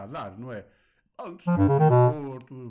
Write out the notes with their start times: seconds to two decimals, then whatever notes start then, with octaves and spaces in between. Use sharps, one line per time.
1.47 F3
1.58 G2
1.68 C#3
1.79 D#3
1.90 B2